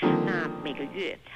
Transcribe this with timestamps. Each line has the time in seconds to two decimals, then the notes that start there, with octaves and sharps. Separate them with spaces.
0.02 D3 D#3 F3 G3 A#3 C4